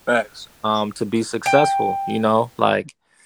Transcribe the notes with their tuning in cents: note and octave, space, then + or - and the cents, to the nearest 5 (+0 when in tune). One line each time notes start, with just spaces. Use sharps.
G5 +10